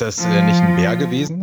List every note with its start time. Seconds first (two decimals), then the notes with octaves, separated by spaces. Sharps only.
0.19 F3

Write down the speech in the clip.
das äh, nicht ein Bär gewesen,